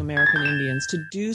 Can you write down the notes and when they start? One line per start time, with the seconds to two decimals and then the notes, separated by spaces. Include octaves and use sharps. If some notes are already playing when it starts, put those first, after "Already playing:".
0.17 G#6
0.26 A6
0.36 G6
0.45 E7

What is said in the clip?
American Indians, to do